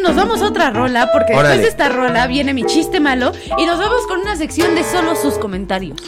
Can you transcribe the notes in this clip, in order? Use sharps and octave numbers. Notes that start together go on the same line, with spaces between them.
G3 G#3 B3 D4 F#4
A#3 B3 D#4 A4
A2 E4 G#5 B5
E5
D#5
B4
E3
F4 G#4 A#4 G5
E5 G5 C#6 D6
G#4 A5 B5
A#2 G#3 A3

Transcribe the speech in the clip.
Nos vamos a otra rola, porque Órale. después de esta rola viene mi chiste malo y nos vamos con una sección de solo sus comentarios.